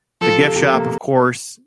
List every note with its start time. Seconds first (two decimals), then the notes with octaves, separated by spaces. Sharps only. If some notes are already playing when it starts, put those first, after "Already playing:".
0.21 F3 A4
0.38 C3
0.56 C3
0.73 A#3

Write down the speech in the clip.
the gift shop, of course.